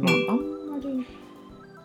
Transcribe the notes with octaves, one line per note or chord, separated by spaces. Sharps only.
G4 B4 D7 E7